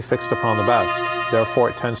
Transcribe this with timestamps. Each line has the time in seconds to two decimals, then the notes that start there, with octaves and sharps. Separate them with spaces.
0.13 F4 D#5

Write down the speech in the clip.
fixed upon the best, therefore, it tends